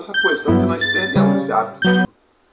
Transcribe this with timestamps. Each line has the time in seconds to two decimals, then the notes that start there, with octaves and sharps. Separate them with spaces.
0.14 G6
0.48 G2 F#3 B3 E4
0.81 A6
1.15 C#3 G3 C#4
1.82 F#3 B3 G6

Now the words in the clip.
essa coisa. Tanto que nós perdemos esse hábito de.